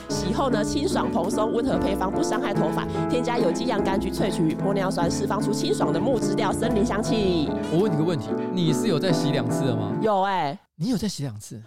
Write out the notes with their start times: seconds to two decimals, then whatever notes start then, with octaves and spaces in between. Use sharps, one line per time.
0.09 D3 G#3 D4
0.50 D3 G#3 D4
0.91 B2 A3 D4
1.32 B2 A3 D4
1.72 F3 B3 D4 F4 A4
2.13 F3 B3 D4 F4 A4
2.54 E3 A3 E4 G#4
2.95 E3 A3 E4 G#4
3.36 F3 G#3 C4 E4 G#4
3.76 F3 G#3 C4 E4 G#4
4.17 E3 A3 C4
4.59 E3 A3 C4
4.99 D3 A3 C4
5.40 D3 A3 C4
5.81 D3 F3 G#3 D4
6.21 D3 F3 G#3 D4
6.62 A2 E3 B3 F4
7.03 A2 E3 B3 F4
7.45 A2 G#3 D4
7.86 A2 G#3 D4
8.26 B2 A3 D4 A4
8.67 B2 A3 D4 A4
9.08 C3 E3 B3 D4 F4
9.49 C3 E3 B3 D4 F4
9.90 D3 F3 A3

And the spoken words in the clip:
洗后呢，清爽蓬松，温和配方，不伤害头发。添加有机洋甘菊萃取与玻尿酸，释放出清爽的木质调森林香气。我问你个问题，你是有在洗两次的吗？有哎、欸，你有在洗两次？